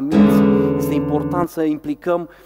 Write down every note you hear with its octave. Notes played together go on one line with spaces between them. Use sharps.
E2 D3 G#3 C#4 E4